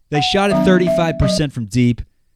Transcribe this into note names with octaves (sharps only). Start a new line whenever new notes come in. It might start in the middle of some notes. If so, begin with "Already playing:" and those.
F#5
D#3 F#3 B3 D4 E5
E5
F#3 D#5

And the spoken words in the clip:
They shot at 35% from deep.